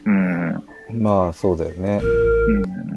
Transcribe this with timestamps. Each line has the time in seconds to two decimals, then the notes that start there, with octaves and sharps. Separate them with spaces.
2.00 A1 F4 A#4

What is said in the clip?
うん。まあ、そうだよね。うん。